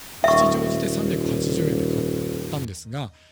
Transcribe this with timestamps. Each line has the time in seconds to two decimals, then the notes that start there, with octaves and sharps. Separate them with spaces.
0.24 D#1 E5 C#6